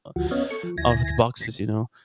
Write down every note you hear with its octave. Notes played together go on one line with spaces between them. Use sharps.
D2 F3 F#4
B3 C#4 C#5 D#5 F5
A4 C#6
F3
D2 E4 G#5 A#6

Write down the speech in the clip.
Uh, Out of the boxes, you know.